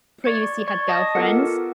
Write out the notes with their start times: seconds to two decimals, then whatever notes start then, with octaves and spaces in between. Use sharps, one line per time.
0.24 D5 C#6 G#6 C#7
0.68 D5 C#6 G#6
0.88 D#5 A5 D#6
1.15 B3 F4 G4 A4 A#4 F#5